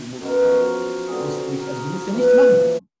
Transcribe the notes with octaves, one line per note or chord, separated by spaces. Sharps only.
F#2 B2 A#4
F3 F#4
D3 C4 F#4 G#4
C5 C#6
A#4
E3 F3 A#3 F4